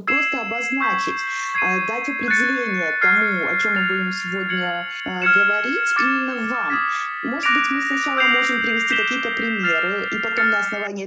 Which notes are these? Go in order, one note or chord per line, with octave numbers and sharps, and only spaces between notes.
E6 G#6 C7 E7
C#6 E6 G6 B6
G#6 C7 D#7
F#6 A6 C#7
F6 G#6 C7
A6 C7 F7
G#6 C#7 F#7
F6 G#6 C#7 E7
D6 F6 A6 C#7 E7
D#6 G#6 B6
D6 F#6 A#6 D7 F7
E6 G6 C7 F7
G6 B6 E7 G7
F6 A6 C7 F7
F6 A6 C#7